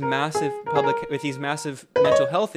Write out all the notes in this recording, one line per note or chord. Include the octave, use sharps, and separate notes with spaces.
A#4
G#4
A#4
G#4
A#4
B4
D#5
C#5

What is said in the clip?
massive public with these massive mental health